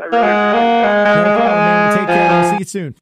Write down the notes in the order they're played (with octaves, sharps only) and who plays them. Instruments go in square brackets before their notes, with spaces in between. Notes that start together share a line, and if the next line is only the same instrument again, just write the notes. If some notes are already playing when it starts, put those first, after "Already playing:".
[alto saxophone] A#3
[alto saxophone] G#3 [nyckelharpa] F#5
[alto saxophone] A#3
G#3
G#3
G#3
A#3
[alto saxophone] G#3 [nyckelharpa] G#5
[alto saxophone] F3 [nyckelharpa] G#5
[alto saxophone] F3